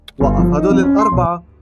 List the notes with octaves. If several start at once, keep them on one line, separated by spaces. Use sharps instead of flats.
G1
F3
D#4
F2
C#4
C6
B1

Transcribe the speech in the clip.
وقف هدول الأربعة